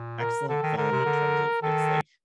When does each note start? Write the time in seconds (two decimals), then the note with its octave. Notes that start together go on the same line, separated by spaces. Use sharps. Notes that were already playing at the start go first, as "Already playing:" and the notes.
Already playing: A#2
0.20 A#4
0.49 D3 A4
0.63 D#3
0.77 D3 A#4
0.92 C3
1.06 D3
1.63 D#3 A4